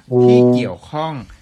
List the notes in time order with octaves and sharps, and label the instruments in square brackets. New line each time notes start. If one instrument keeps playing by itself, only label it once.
[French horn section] B2